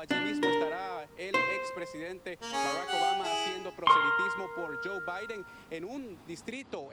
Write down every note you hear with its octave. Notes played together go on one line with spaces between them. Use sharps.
D4
A#4
C5
A#3
C#4 G#4
G4 F#5
E4 G#4
A#4 C6